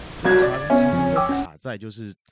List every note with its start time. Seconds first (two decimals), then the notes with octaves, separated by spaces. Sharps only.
0.25 C2 F#3 G#6
0.42 D5
0.70 B3 C#4 E5
0.91 F2 F3 C4
1.16 G5 D6 E6
1.29 C#4 F#5